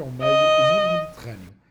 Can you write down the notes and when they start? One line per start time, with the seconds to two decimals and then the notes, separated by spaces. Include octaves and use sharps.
0.23 D#5